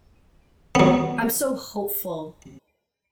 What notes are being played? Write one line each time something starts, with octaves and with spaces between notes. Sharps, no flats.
F#3 B3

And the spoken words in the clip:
I'm so hopeful